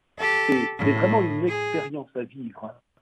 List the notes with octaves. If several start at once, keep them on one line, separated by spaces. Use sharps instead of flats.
G4 A4
A2
G#4